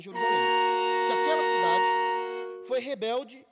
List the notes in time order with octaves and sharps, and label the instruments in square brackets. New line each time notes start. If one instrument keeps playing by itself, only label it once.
[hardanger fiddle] A#3 F#4 [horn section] A#5